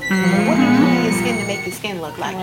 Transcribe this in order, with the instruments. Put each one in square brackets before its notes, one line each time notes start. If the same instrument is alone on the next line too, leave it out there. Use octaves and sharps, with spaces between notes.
[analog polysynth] B6
C7
F3 C#7
A#2
G#3
B3
F3
A#2
G3 C#7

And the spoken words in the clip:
Well, what do you Mhm. put on your skin to make your skin look like Right.